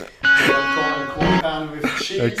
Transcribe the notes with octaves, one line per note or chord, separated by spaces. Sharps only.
C#4 F#6
C#5
F#2 E3 C#4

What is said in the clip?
I'm calling quarter pound with I cheese.